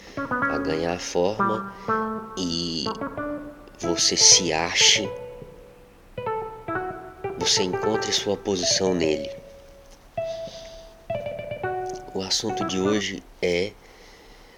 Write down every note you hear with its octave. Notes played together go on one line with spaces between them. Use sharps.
C#4
B3
C#4
G3
A3
A3
C#4
D4
E4
A4
B4
A4
C#5
B4
B4
A4
E4
F#4
G4
A4
A4
G4
A4
G4
E5
D5
D5
C#5
E5
E5
D5
D5
D5
D5
F#4
F#4
E4
D4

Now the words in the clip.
a ganhar forma e você se ache, você encontre sua posição nele. O assunto de hoje é